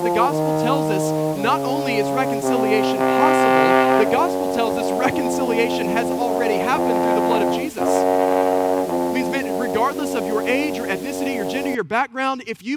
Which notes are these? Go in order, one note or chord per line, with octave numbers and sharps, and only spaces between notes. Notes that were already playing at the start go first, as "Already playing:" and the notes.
Already playing: F3
D#3
C#3
C3
C3
F#2
F2
F#2
F2
F#2
F2
F#2
F#2
F#2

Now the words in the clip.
The gospel tells us not only is reconciliation possible, the gospel tells us reconciliation has already happened through the blood of Jesus. It means, man, regardless of your age, your ethnicity, your gender, your background, if you